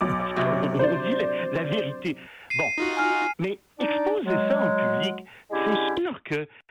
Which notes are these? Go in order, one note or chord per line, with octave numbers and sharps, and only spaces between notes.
B1 D6
C3 F#3 D4
C5 D5
C7 D#7
D#4 F4 F#4
G#5 F6
D4 D#4 D5
F#3 G#3
D3 G#3 C#4 E4 G4